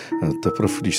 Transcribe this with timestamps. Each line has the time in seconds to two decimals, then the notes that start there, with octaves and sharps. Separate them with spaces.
0.12 E4
0.45 A#4
0.64 D4